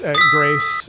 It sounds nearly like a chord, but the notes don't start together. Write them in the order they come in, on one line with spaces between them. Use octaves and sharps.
D#6 B6 E6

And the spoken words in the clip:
at Grace,